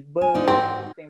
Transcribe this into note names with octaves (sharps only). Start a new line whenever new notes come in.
G#5
D3 D#4 D5
G#2 C4 F#4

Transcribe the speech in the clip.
banhos, tem